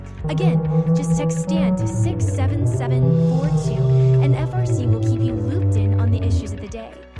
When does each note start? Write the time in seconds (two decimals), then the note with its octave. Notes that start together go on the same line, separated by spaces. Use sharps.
0.24 D#3
0.39 E3
0.55 D#3
0.71 E3
0.86 E3
1.02 E3
1.17 E3
1.47 F#3
1.79 A2
1.94 A2
2.10 G2
2.21 F#2
2.25 G2
2.40 F#2
2.51 A2
2.61 B2
2.72 C3
3.02 E3
3.34 D#3
3.56 D#3
3.64 C3
4.27 B2
4.57 B2
4.67 A2
4.77 G2
4.87 A2
5.19 A2
5.35 G2
6.12 F#2
6.27 E2